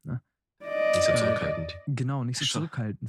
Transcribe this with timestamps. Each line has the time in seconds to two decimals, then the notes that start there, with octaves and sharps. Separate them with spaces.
0.65 D5 D#5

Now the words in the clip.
Ne? Nicht so Äh, zurückhaltend. Genau, nicht so zurückhaltend.